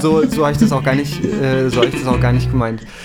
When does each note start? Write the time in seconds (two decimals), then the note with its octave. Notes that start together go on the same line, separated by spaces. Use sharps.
0.12 G#3
0.32 A3
0.52 D2 D3
0.61 B3
0.72 A3
0.92 G#3
1.12 F3
1.32 G#3
1.53 F3
1.73 E3
1.93 D3
2.13 B1 B2 E3
2.33 E3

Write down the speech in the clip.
so, so habe ich das auch gar nicht, äh, so ich das auch gar nicht gemeint.